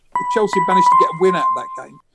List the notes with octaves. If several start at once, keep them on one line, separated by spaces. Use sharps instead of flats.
B5
B5
B5
B5
C6